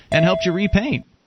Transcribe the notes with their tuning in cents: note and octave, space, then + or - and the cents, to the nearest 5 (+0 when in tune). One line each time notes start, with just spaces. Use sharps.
E5 -10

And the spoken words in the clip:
and helped you repaint.